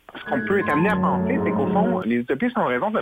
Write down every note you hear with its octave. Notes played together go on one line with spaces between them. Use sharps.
F#6
A3 G#6
G#2
G#2 C6
F#3 A5
F#2
F#2
A3
G#2
G#2
F#3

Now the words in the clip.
ce qu'on peut être amené à penser, c'est qu'au fond, les utopistes ont raison de